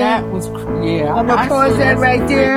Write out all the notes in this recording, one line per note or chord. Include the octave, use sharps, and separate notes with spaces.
A1 A2 A3
A1 A2 A3
A1 A2 A3
A1 A2 A3
E2 E3 B3 F#4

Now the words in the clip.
That was, yeah. I'ma I- I pause that right there.